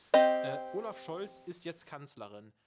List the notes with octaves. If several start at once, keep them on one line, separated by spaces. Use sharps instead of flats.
C4 G4 D#5